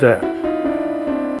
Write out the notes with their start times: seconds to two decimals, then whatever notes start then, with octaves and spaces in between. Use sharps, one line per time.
0.22 E4 F#4
0.44 D#4 F4
0.64 D4 E4
1.07 C4 D4